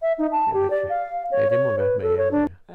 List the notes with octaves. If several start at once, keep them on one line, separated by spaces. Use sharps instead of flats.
E5
D#4
A5
G4
D5
F5
C#5
C#5
B4
A4
C#5
D4